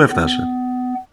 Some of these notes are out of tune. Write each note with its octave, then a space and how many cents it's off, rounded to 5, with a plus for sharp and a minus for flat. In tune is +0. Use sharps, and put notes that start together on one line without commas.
B3 +25